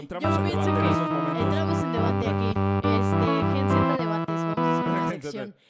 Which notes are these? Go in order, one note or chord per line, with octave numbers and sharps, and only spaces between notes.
G2 E4
G2
D#4
E3
E3
G2
E3
G2
G2
G2
G2 D4
E3
C#4
G2
E3 C4
E3
E3
E3 B3
E3